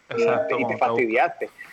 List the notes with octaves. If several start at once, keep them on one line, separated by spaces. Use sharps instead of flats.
A#4
E5
C#4
D#5